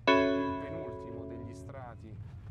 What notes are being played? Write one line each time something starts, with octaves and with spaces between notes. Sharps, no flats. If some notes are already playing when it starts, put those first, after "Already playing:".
C#4 F#4 A4 C#5 E5 B5